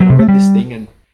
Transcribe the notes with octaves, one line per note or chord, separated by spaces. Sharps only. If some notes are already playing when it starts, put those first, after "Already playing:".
F#3
C3
A3
G3